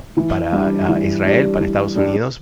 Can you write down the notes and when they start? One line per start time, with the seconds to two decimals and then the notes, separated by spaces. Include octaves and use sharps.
0.17 E3
0.52 G3 D4 G4
0.89 E3
1.24 G3 D4 G4
1.60 E3
1.95 G3 D4 G4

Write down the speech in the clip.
para Israel, para Estados Unidos.